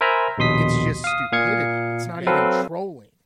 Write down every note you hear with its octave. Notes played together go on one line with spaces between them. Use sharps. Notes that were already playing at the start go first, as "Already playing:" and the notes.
A#4 C5 E5 G#5 A#5 B5
A#1 D#2 B2 C6 D#6 B6
F5 D#6
A#2 F5 D#6 G#6 C#7
F#3 C4 A4 B4 F5